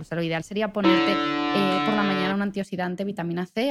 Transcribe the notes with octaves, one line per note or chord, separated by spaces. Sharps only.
D3 E4 C#5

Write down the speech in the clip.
O sea, lo ideal sería ponerte eh, por la mañana un antioxidante, vitamina C.